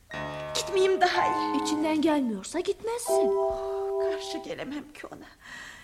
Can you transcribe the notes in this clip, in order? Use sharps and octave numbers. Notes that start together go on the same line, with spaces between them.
D2 D#5 A#6
G#2 F#5 A5 C6
G4 E5 G5 B5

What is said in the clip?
Gitmeyeyim daha iyi. İçinden gelmiyorsa gitmezsin. Karşı gelemem ki ona.